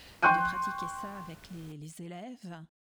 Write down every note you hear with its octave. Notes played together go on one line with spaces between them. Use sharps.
G5 C6 C#6 F#6 G6 D#7